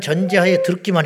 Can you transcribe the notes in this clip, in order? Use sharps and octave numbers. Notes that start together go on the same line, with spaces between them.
B4
C5
F#5
C5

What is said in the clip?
전제하에 듣기만